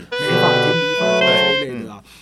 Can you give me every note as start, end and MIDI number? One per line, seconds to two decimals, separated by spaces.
0.13 1.20 71
0.26 0.71 47
0.26 0.71 50
0.26 0.71 67
0.98 1.50 54
0.98 1.50 57
1.21 1.62 72